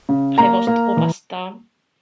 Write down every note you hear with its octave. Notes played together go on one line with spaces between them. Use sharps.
C#3
A#3 A#5
A#3
E3